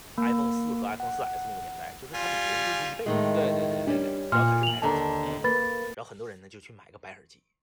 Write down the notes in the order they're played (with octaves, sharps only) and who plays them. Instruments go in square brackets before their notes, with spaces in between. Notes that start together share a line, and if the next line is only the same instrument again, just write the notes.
[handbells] A#3
F#5
[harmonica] G3 F4 G#5
[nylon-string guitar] A2 D#3 G#3
[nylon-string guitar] G3 C#4 [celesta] D4
[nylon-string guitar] A#2 [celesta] C6 F6
[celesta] F7 F#7
[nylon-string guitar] D#2 D3 [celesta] A5 A#5
[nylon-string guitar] A#3 [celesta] B4 B5 A6